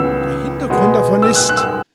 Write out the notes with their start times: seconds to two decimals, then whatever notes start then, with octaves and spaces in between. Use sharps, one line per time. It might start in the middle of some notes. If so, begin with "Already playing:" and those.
Already playing: C#2 C#3 E3 B3 E6
0.70 B2 G#3 B3
1.22 E6
1.36 F#6
1.49 F#6
1.57 E6
1.63 F#6